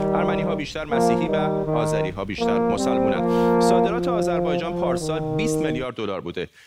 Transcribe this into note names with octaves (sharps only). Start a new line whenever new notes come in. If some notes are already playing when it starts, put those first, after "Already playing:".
Already playing: D#3 G3
F3 A#3
D#3 G3
D#3
F3 A#3
G3 C4
F3 A#3
F3
F3
D#3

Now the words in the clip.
ارمنی ها بیشتر مسیحی و آذری ها بیشتر مسلمونند صادرات آذربایجان پارسال 20 میلیارد دلار بوده.